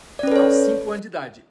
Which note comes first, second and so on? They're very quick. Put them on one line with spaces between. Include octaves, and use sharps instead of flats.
D5 C#4 B4 A4 C#5